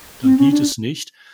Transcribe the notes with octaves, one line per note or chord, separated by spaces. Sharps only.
C4
C#4
D4